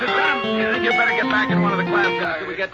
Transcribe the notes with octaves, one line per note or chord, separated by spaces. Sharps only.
G4
C#5
A3
F4
F#5
A#4
C4
F3
A#4
F4
A#4